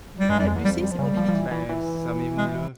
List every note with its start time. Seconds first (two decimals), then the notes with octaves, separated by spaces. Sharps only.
0.20 G3
0.29 G2 G#3
0.39 G3
0.42 F2
0.47 G#3
0.56 E2
0.65 G3
0.68 F2
0.82 G3
0.91 F3
0.99 C#3 G3
1.17 F3
1.28 F3
1.34 E3
1.51 E3
1.69 E3
2.38 G#3